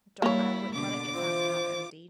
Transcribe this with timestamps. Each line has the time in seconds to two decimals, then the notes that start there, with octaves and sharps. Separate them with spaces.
0.22 G3 A#3 E4 C#5
0.74 B2 D3 D6
1.14 E3 F4 C5